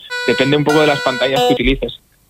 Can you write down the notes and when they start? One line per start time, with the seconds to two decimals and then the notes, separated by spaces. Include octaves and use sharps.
0.10 B4
0.69 B4 F5
1.36 B3